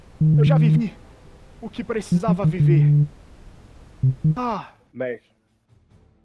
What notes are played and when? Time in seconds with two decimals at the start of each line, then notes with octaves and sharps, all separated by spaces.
0.21 D#3
0.33 D3
0.47 D#3
2.12 F3
2.28 F3
2.44 D#3
2.60 D3
4.03 C3
4.24 D#3